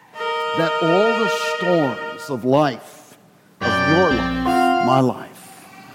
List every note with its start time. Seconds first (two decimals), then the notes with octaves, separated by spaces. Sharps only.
0.16 A#4 D#5
3.62 F#2 D5 G5
4.11 A#1 C4
4.46 F4 F5 F#5 C6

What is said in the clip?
that all the storms of life, of your life, my life,